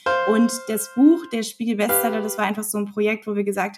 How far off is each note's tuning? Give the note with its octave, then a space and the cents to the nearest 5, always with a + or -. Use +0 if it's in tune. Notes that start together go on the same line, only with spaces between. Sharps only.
C5 +0 F5 +0
G4 +0 B4 +0 F5 +0